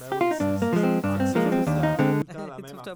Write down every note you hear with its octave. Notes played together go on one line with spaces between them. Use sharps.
G4
F4
D#4
G2 D4
A#3
F3 G#3
C4
G2 D4
C4
F3 G#3 A#3
D4
C4
D#2 D4
D#4
D3 G#3 C4